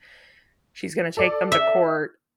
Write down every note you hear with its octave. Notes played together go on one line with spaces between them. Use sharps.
A4 D5
E5